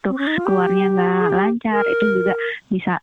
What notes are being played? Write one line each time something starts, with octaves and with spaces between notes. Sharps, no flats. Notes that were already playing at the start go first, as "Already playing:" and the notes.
C4
C#4
D#4
F4
G4
G#4
G4
A#4